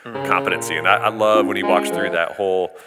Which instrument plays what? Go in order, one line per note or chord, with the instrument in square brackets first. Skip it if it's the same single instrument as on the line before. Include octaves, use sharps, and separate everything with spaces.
[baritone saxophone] C#3
A#2
[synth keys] C#4 F4 G5
[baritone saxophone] G#3
[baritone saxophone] F3 [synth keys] A4 A#4 E5